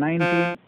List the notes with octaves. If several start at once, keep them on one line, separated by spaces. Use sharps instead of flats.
F3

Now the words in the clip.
19